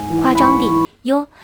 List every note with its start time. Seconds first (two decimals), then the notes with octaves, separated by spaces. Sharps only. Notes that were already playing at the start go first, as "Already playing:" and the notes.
Already playing: G#2 G#5
0.10 E3
0.35 B5
0.40 G#2 C#6
0.70 E3